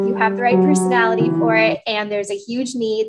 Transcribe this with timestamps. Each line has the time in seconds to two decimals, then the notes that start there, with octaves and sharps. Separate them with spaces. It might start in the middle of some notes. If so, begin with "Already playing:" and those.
Already playing: G3
0.51 F#3
1.20 E3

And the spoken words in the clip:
You have the right personality for it, and there's a huge need.